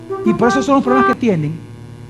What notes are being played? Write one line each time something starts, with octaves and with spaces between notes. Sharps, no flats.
G4
F4
G4
G4